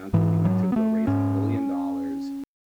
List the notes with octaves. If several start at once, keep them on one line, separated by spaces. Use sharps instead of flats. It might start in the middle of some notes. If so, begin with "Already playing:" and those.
G#2 E3
F#3
B3
A3
G#2 C#4